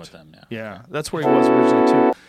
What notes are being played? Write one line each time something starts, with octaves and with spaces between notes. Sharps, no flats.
B3 C#4 E4 F#4 A4